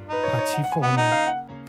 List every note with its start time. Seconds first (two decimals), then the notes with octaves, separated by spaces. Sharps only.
0.09 D#4 B4
0.23 C#5
0.38 C#5
0.53 F#5
0.63 F#5
0.72 G#5
0.82 B3 F#5
0.97 D#4 F#5
1.12 F5
1.27 F#5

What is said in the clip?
partiformand.